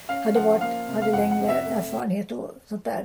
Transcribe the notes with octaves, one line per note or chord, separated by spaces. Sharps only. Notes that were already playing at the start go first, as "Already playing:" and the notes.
C#4 F5
F3 F#5
A#3 F5
C3
F5
F2 F#5
F#5
C3
E5
A3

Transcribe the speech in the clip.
hade, varit, hade längre erfarenhet och sånt där.